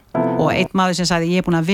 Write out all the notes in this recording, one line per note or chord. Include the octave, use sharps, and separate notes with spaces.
C3 F3 B3 E4 A4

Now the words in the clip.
og einn maður sem sagði ég